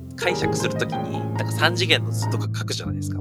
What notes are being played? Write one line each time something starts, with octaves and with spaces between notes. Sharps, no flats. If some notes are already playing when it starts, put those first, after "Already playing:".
A#4
D#3 G3 A#3 C#4 G#4
G#4
C5
D#5
A#2 F3 G#3 C#4 G5
G#5
A#5
A#2 F3 A#3
C#3 G#3 D#4 A#5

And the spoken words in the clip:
解釈するときに、なんか三次元の図とか書くじゃないですか。